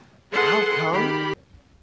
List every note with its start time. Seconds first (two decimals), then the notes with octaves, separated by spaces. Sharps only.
0.31 G#4 A4 B4 F#5 C6
0.91 D#3 G4 B5